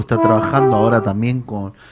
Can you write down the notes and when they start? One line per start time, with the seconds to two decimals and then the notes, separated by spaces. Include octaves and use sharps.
0.15 E4
0.56 G4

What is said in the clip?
Está trabajando ahora también con,